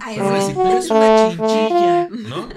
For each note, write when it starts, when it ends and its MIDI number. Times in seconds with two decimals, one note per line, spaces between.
0.20 0.48 55
0.56 0.77 66
0.90 1.26 57
1.39 1.69 57
1.70 2.01 65